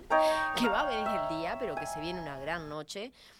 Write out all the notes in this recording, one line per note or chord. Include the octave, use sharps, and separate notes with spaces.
D#4 C#5 G5 A#5
F5 A#5
E5
G#5